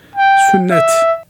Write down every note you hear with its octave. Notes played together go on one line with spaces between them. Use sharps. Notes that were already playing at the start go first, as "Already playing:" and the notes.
G5
E5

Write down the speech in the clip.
sünnet